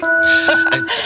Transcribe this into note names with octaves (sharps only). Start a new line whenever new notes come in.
E4 F#6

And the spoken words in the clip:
Äh,